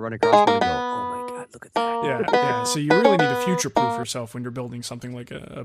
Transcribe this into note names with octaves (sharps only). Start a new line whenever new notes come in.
A#4
G#3 G#4
A#3 A#4
B3 B4
A#3 A#4
A#4
B3 B4
B3 B4
C#4 C#5
B3 B4
A#3 A#4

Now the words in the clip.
run across one and go, "Oh my god, look at that!" yeah, yeah. So you really need to future proof yourself when you're building something like a, a